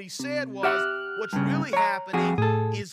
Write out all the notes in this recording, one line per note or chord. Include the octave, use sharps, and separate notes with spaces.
C3
G4 E5 F#5 F6 F#6
G2 C#3
C#5 A#5
F2 F#4 G#4
A2 G#4 A4